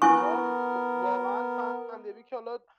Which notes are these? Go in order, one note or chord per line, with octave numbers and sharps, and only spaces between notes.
B3 E4 A#4 G#5 C#6